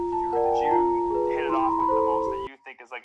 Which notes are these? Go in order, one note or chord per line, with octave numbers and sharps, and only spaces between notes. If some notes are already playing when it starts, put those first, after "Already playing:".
Already playing: F4 A#5
A5
A#4 D5 F#5
G5
G#5
A5
F4 A#5
G#4 B4
E4 C6
B5
A#5
B5
A4 C5
G4